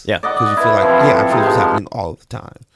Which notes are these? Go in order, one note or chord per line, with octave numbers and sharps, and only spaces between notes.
D5 D#5 F#5 B5
E4 B4
F3 C4 E4
A4
C3 G#3 D#4 B5
F3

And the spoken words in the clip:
Mm-hmm. Yeah. because you feel like, yeah, I'm sure this was happening all the time.